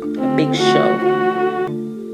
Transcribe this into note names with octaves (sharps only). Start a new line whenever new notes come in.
C4
F#4
F#4